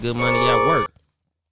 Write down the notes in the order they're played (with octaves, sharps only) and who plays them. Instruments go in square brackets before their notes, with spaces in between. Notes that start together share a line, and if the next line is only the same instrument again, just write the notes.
[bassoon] C4 [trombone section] G#4 A#4 [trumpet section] D5 [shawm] C#6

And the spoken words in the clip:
good money at work,